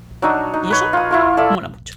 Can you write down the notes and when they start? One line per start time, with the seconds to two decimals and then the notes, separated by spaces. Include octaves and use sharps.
0.22 F#3 D4 D#4 F#4
0.54 D#4
0.70 B4 C#5
0.93 F4 D#6
1.11 E4 F4 A#4
1.37 A4 D5 E5